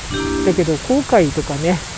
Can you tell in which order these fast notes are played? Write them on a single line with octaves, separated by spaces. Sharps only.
D4 G4 E4 A#3